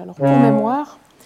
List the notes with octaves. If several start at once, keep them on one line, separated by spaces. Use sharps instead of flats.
C#3